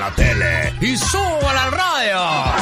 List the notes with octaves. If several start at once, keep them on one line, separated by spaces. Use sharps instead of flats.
B2 F4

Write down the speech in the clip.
la tele y suban al radio.